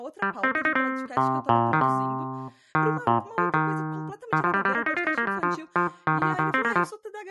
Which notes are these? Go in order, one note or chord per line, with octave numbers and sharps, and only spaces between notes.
G3
C4
D#4
D#4
C4
C3
A#2
D#3
C3
D#3
A#2
F3
D#3
D#3
F3
G3
G3
A#3
D#4
F4
D#4
A#3
G3
F3
F3
D#3
D#3
D#3
C4
A#3
F3